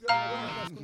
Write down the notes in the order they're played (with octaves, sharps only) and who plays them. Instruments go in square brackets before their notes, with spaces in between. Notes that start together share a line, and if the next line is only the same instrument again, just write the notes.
[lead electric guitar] A#2 [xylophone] F5 A#5 F6
[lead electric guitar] C3